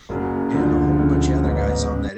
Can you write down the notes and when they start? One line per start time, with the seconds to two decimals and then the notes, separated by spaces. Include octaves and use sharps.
0.09 F#1 F#2 C#3 F#3
0.54 D2 D3 F3
0.99 D2 C#3 F3
1.43 A1 G#2 G#3 B3
1.91 C#3